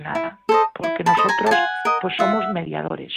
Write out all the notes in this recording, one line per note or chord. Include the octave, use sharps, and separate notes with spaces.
E4
A4 C5 D#5
E4
A5 B5
A4 C5 D#5
G#5 A#5
A5
F4 F#5 G#5
A#4 D#5
F4 E5 F#5